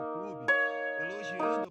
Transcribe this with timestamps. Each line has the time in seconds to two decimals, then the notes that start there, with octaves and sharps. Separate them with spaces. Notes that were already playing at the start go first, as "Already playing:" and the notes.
Already playing: A#3 D#4
0.48 C#5
1.39 A#3 D#4